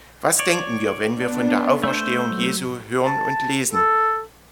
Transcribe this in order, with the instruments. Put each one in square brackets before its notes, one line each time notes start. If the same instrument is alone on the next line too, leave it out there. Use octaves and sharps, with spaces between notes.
[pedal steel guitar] C#5 D5
[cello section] B3 D4
[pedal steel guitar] A3 C5
[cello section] F#3
[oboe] A5
A4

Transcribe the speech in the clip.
Was denken wir, wenn wir von der Auferstehung Jesu hören und lesen?